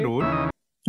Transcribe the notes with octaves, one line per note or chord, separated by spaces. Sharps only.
D#2 C#3 E3 E5
D#5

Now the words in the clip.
롤.